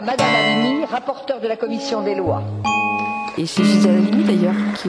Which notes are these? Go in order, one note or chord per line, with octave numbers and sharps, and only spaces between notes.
D3 A3 B5 C6
C#4
G#2
G#2 A3 G#5 C#6 D#7
G3 G#3 D4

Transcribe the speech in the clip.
Madame Alimi, rapporteure de la commission des lois. Et c'est Gisèle Halimi, d'ailleurs, qui